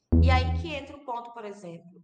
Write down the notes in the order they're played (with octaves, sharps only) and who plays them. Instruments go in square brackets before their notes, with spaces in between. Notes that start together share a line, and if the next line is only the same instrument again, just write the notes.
[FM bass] E2